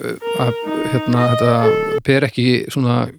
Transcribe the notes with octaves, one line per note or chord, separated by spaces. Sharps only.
A#4
D#4
D#5
A4